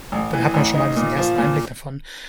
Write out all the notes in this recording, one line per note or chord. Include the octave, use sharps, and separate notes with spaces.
A1
E3
A1
D#4
A#2
F3
A#2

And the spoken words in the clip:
dann hat man schon mal diesen ersten Einblick davon.